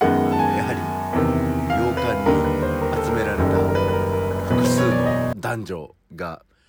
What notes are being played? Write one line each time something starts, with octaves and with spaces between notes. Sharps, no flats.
F#2 D#3 G#3 B3 F#5
A5
G#5
E2 C3 D#3
F5
B4
D#2 D3 G3 A#4
B4
C5
A#4
A4
A#4
F#1 F#2 D#3 G3 A4
A#4
A#4
B4
B4
A#4
A#4
B4
E1 E2 B2 F#3 B3 B4
C5
C#5
D5
D#5